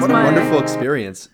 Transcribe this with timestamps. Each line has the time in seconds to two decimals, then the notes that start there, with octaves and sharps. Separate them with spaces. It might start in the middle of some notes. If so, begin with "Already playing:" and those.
Already playing: C3 C4
0.09 D#3 G#3 D#4
0.36 C3 G#3 C4
0.64 G#3